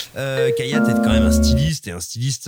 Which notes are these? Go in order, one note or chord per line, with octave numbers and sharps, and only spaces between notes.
A#4
A#2 A3 B3 F6
D2 C#5